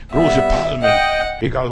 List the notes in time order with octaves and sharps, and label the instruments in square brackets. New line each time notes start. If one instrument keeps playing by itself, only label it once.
[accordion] G3 B3 [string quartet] E5
[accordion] D#5 G5 [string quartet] F#5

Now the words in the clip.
große Palmen, egal